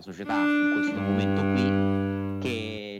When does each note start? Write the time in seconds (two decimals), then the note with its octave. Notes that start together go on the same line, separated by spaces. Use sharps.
0.27 D4
0.91 G2